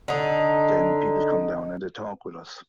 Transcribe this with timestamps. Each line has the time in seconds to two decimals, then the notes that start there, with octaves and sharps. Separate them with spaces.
0.08 D3 D#4